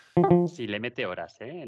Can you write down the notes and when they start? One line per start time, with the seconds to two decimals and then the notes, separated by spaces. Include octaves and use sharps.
0.17 F3
0.24 G4
0.31 F3